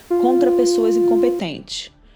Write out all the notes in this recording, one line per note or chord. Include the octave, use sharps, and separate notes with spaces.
F4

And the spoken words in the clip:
contra pessoas incompetentes.